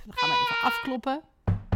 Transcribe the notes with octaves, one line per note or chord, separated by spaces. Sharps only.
B4
A#4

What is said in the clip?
Dan gaan we even afkloppen.